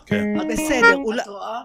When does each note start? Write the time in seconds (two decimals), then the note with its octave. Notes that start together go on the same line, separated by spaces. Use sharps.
0.11 G#3
0.35 D#4
0.58 D#4
0.82 C#4 A#4